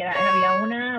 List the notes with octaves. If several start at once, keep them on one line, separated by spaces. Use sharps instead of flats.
C#5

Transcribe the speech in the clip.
había una